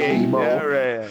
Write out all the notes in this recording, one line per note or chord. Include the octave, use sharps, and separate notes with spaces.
G5
G3 A#3 C#4 E4 G#5